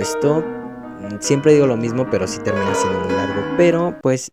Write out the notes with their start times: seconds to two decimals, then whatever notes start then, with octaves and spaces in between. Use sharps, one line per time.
0.01 D#4 A#4
0.22 B2
0.42 B2
0.63 B2
0.83 D#4
1.03 D#4
1.24 G#2 B4
1.45 D#3
1.66 D#3
1.86 G#2
2.07 G#2
2.27 A#3
2.48 G#3 C#5
2.56 B4
2.66 C#3 A#4
2.74 B4
2.89 G#3
3.09 C#4 B4
3.30 D#2
3.50 C#4
3.71 D#4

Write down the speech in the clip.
esto. Mm, siempre digo lo mismo, pero sí termina siendo muy largo. Pero pues